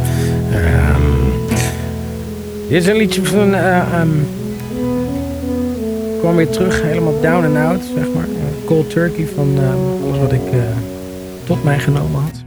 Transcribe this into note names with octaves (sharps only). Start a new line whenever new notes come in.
G#3
A3
A3
G#3
F#3
G#3
B3
C#4
B3
A3
A3
B3
B3
G#3
G#3
F#3
C#3
F#2
F#2
F#2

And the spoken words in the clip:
Dit is een liedje van. eh, ehm, ik kwam weer terug, helemaal down and out, zeg maar. Eh, cold turkey van ehm, alles wat ik eh, tot mij genomen had.